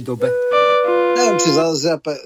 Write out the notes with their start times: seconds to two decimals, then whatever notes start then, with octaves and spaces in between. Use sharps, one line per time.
0.20 B4
0.53 D5
0.85 F4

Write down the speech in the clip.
dobe. Neviem, či zjape,